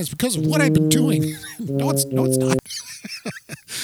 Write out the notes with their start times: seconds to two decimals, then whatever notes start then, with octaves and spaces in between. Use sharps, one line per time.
0.37 D#3
1.68 C#3
2.12 C3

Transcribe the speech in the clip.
it's because of what I've been doing. no, it's no, it's not.